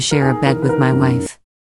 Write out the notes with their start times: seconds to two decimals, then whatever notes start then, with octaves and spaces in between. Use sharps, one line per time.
0.11 A#4
0.22 D#4 G#4
0.46 E3 A#4
0.62 B4
0.69 D#4 A#4
0.93 F#2